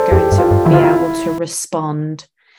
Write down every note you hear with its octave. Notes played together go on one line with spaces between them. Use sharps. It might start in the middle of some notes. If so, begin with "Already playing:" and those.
Already playing: A4 C5 D5
F2 G4
G2
F4
G2
E3 E4
D3 F4
E4